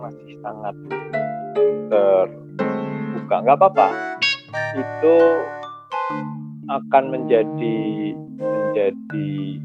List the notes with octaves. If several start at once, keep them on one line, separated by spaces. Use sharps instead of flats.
G4 A#4
B4 E5 F5
G#4 D5
F4
F#3 G#3 A3 C4 A4 C5
C#4 A4 F5
E4 F#4 F#5
C#5 G6
D#5 G5 A#5 D6 G6 A6
D4 F#4
C6 F#6 A#6
D6
B4 C5 G#5 A5 C6
D#3
D#3 C5